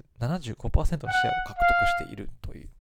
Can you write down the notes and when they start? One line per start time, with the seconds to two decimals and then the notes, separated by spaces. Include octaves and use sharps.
1.06 F#5
1.57 F5